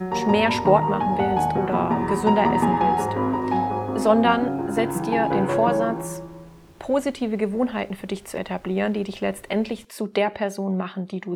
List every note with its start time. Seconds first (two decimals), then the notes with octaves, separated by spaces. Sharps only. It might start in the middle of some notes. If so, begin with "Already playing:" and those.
Already playing: F#3
0.11 D#2 A#5
0.29 E1 A#5
0.47 E1 B5
0.65 D#3 A#5
0.83 D#2 A#5
1.01 E1 G#5
1.19 E1 F#5
1.37 D#3 G#5
1.55 B2
1.72 E2 B5
1.90 E2 A#5
2.08 F#3 B5
2.26 B2 A#5
2.45 E2 A#5
2.62 E2 G#5
2.81 F#3 G#5
2.97 G#2 A#5
3.16 G#1 B5
3.33 G#1 A#5
3.51 F#3 G#5
3.70 G#2
3.88 G#1
4.05 G#1
4.24 F#3
4.42 C#3
4.59 C#2
4.77 C#2
4.95 E3
5.12 C#3 G#5
5.30 C#2 B4
5.49 C#2 C#5
5.66 E3 C#5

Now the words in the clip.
mehr Sport machen willst oder gesünder essen willst, sondern setz dir den Vorsatz, positive Gewohnheiten für dich zu etablieren, die dich letztendlich zu der Person machen, die du